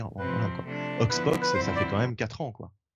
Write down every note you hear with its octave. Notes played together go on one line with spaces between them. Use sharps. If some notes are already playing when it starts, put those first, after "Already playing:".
F2 C3 F3 C4 B4
C3 F3 A3 D4
D3 F3 B3 E4 B4
B4
G2 D3 F3 C4 E4 C5
D5